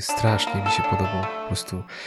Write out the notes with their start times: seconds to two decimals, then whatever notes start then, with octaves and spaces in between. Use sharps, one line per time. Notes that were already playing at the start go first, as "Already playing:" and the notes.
0.09 D4
0.27 A#3
0.47 A#3
0.66 A4
0.84 D4
1.04 A3
1.23 A3